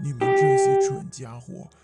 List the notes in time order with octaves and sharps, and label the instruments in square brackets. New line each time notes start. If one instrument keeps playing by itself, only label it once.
[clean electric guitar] G4